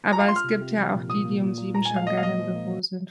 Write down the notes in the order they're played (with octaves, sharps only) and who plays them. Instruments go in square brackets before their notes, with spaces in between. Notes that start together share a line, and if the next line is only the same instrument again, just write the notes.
[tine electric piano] F4 [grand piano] A#5
[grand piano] F5
[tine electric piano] F4 [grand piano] C6
[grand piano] F6
[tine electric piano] C3
C3
F3
A#2
[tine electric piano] A#2 [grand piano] D#6
[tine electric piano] A#3
A#2
A#2
[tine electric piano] A#2 [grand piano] A#5
[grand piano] G#5
[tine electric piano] G#3
[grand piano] F5
[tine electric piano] A#3 [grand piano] D#5
[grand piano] F5
[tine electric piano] F3 [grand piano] D#5
[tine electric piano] F3
A#3